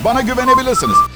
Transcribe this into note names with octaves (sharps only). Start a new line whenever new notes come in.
G5
D6
C6
E6
D6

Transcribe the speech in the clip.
Bana güvenebilirsiniz.